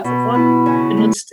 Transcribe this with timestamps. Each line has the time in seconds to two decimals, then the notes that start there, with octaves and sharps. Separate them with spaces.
0.04 B2
0.35 B3 E4
0.66 C#3
0.97 A3